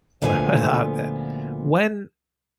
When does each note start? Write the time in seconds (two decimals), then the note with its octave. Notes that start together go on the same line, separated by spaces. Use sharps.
0.22 D2 A#2 D3 F3 B3 G#5